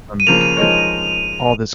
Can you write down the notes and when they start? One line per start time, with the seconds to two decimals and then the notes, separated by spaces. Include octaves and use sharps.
0.20 D#7
0.27 C#3 F3 A#3 F7
0.41 D#7
0.57 F3 G#3 D#4 A#4 C#5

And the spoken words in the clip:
from all this